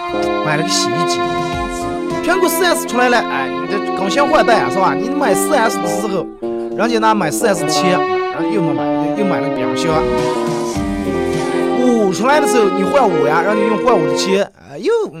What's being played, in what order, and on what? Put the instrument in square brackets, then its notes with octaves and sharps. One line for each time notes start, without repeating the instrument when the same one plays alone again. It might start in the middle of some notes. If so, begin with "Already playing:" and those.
Already playing: [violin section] F4
[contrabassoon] G#2
G2
F2
[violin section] E4
[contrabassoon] F2 [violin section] F4
[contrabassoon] F2 [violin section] F#4
[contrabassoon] F2
E2
F2
F#2
[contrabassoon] G2 [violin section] G4
[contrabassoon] G#2
G2
G#2
A2
A#2
A#2
A2
G#2
A2
G#2
[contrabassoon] D3 [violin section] F#4
[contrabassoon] D#3
D3
[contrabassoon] E3 [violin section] D4
[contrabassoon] D3
[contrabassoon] C#3 [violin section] D#4
[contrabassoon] C3
B2
A#2
[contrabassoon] G2 [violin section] G4
[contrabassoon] F#2
F2
F2
E2
[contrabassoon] F2 [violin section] G#4
[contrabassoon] F2
F#2
[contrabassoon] F2 [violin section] G#4 A#4
[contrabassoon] E2 [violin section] A#4 C5
[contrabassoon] F2 [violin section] A#4 C5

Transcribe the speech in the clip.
买了个洗衣机。苹果四 S 出来了，哎，你这更新换代啊，是吧？你买四 S 的时候，人家拿买四 S 的钱，然后又没买，又又买了个冰箱。五出来的时候，你换五呀，让你用换五的钱，哎，又